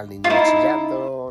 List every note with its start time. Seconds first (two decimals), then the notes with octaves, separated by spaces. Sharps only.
0.24 F4
0.30 D#4 E4